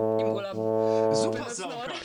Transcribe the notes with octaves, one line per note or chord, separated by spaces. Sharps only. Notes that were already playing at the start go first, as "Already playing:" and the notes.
Already playing: A2
A2